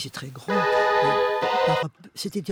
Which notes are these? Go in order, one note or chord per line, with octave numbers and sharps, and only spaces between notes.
G#4 B4 D#5 A5
B4 C5 D#5 F#5 A#5